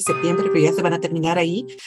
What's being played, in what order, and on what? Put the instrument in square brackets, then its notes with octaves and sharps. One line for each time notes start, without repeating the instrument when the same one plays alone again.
[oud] C3 G3 A3 [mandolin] D#6